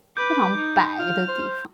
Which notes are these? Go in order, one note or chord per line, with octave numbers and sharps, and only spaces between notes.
B4 D6 G6
D#4
F4 F6
C5